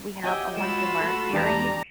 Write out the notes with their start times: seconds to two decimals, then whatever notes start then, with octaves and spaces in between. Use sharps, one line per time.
0.24 F#4 G4 C#5 D#5 E5 G5 G#5
0.57 G#3 F4 F#4 B5 E6
1.01 A3 A4
1.33 E2 G#3 D4 G4 D5 A5 A#5